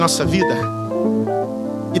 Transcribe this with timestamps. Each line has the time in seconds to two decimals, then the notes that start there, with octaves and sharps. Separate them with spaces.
0.24 D#2 A2 E3
0.41 A#4 A#5 A6
0.61 A2 D#6
0.91 F4 C5
1.05 A3 C#4 A4
1.27 G4 D5 F#5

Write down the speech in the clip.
nossa vida? E